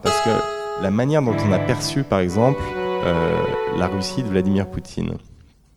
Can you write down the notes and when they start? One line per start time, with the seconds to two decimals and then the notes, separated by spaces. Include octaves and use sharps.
0.06 G#4 E5
1.26 G#2 D3 E3 D4 E4
2.29 G2 F#4 B4
2.75 F#3
3.14 A4
3.79 F#3